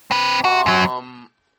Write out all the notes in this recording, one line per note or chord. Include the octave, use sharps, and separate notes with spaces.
C4 B4
F#4
F#2 F#3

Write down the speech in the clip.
um,